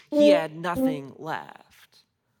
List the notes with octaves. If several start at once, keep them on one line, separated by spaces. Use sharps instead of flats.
D4
C4